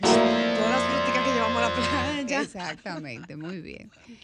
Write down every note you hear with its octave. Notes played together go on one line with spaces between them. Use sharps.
F2 F3 F#3 A3 A#3 E4 A#4 D5